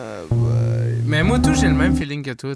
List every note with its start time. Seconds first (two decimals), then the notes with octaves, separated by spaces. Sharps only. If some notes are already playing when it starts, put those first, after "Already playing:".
0.31 A#2
1.23 D2 B3
1.43 D2 D#3 C4 D4